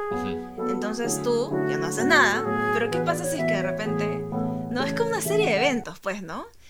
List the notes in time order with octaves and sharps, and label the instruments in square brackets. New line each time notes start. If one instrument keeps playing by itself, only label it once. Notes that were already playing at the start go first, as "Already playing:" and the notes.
Already playing: [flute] G#4
[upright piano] F#3 B3 F#4
[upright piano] F#3 B3 F#4 [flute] A4
[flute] G#4
[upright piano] D3 F#3 A3 E4 [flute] G#4
[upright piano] D3 F#3 A3 E4 [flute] F#4
[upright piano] A2 F#3 B3 [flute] F#4
[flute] A4
[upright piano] A2 F#3 B3 [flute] G#4
[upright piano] E3 B3 F#4 [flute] B4
[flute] D5
C#5
[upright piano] E3 B3 F#4 [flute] E5
[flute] C#5
[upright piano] A2 E3 B3 [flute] G#4
[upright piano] A2 E3 B3 [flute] A4
[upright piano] C#3 E3 A3 [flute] C#5
[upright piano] C#3 E3 A3 [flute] E5
[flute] F#5
F#5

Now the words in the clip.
Uh -huh. Entonces tú ya no haces nada, pero ¿qué pasa si es que de repente... No, es como una serie de eventos, pues, ¿no?